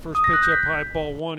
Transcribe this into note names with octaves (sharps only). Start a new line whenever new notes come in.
D#6
A#6
F#6
G6
B6